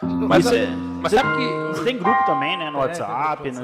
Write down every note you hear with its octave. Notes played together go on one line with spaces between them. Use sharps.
F2
D#3 C6 F6 C7
G5 C6 D6 A#6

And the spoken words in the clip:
Mas, é- mas sabe que. Você tem grupo também, né, no É, WhatsApp, no...